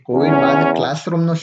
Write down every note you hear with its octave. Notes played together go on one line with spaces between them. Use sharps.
E2 C#4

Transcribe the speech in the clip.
કોવિડ બાદ ક્લાસરૂમનું